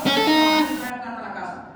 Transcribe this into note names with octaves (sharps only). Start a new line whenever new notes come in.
C#4
A4
D#4